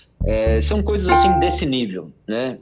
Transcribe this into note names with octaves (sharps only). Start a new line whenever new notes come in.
F1
D2
F4 G5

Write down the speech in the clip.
É, são coisas assim desse nível, né?